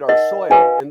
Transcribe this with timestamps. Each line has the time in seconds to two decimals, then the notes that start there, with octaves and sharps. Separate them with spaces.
0.08 D#4 A#4 D#5 F#5
0.50 D#4 F#4 B4 F5 G#5